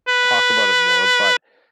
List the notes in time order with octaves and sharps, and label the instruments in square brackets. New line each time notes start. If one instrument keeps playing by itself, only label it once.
[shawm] B4